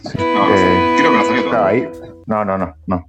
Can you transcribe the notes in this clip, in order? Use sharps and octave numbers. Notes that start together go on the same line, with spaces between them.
B3 E4 B4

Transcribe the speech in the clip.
No, no sé. Eh, creo que no salió claro, todavía. ahí- no, no, no, no.